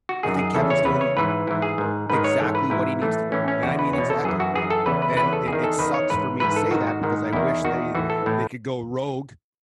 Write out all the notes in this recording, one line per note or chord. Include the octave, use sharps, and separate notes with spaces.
F#4
F#2 D#3 G#4
G#4
E2 C#3 E3 A4
C#5
E2 C#3 E3 B4
C#5
G#2 E3 B4
G#2 E3 E4
G#4
G#2 D#3
G#2 D#3 B4
C#5
G#2 E3 A4
B4
G#2 E3 E4
A2 E3 A3
A2 E3 C#4
C#4
E2 B2 F#4
B4
E2 B2 C#5
A4
F#2 E3 G#4
F#4
F#2 E3 G#4
A4
E2 C#3 E3 B4
B4
E2 C#3 E3 B4
A4
E2 D#3 G#4
A4
E2 D#3 B4
C#5
G#2 E3 B4
G#2 E3 B4
A4
G#2 D#3 F#4
F#4
G#2 D#3
E2 D#3 E4
E2 D#3 F#4
A2 E3 F#4
A4
A2 E3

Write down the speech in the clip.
I think Kevyn's doing exactly what he needs to do, and I mean exactly. And it, it sucks for me to say that because I wish they they could go rogue